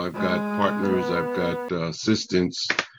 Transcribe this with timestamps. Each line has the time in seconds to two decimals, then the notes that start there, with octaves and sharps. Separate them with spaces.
0.14 G#3
0.83 B3